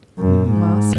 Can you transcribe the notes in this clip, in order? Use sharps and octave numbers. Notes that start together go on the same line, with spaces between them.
F#2
G#2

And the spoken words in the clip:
Nossa.